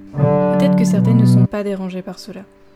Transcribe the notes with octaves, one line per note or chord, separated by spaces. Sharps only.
D3 F#3
F#3
F#3
F#3
B2 F#3
B3
F#3